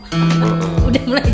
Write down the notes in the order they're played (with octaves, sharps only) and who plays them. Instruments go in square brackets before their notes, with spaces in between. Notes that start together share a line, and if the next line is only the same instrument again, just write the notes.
[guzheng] E3